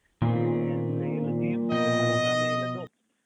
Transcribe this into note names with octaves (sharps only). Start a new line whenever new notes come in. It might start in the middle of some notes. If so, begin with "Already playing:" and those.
A#2 D#3 B3 C4
B2 F3 D#5 G5